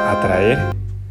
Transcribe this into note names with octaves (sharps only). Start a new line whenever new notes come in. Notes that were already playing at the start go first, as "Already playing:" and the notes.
Already playing: G#3 F4 C5 G5
F4 C5 G5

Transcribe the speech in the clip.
atraer